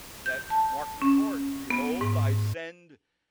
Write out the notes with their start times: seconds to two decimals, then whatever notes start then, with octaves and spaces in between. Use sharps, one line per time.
0.26 G6
0.50 A5
1.02 C#4
1.70 B3
2.01 G#2